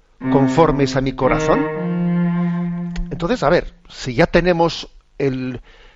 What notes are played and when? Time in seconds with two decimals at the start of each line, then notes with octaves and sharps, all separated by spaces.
0.22 C3
1.23 D#3
1.74 F3